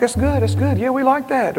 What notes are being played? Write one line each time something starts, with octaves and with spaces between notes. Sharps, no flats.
F2
E2
G2